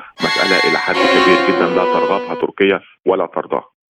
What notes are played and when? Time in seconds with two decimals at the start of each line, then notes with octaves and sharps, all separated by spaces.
0.19 F#5 A5 C#6 G#6 A#6 C7
0.94 C4 C#4 F4 F#4 C#5
1.57 B3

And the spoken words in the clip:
مسألة إلى حد كبير جدا لا ترغبها تركيا ولا ترضاها.